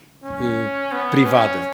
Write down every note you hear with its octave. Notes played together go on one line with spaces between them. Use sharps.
C#4
B3
C#4